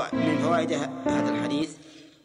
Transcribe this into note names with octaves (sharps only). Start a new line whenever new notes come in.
A#2 F3 A#3 C4 E4
A#2 F3 A3 D4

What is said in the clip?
من فوائد هذا الحديث